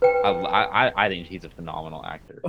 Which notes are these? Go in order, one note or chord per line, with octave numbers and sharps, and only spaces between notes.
B4 G5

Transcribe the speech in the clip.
I, I I think he's a phenomenal actor.